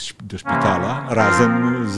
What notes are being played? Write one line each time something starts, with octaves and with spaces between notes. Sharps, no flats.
C3 E3 A#3 C#4
F3 C4 F4 A#4